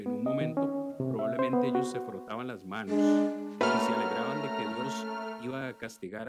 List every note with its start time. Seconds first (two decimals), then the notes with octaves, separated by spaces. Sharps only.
0.06 B3
0.26 D#5
0.41 D#3
0.57 C#4
1.00 C3
1.19 E5
1.39 C5
1.53 B3
1.75 F#4
2.89 G#3 D4
3.61 A3 A#3 C#4 F#4 B4 A#5 F6